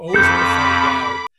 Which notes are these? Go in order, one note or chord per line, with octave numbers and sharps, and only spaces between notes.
F2 A4 B5 D6 G6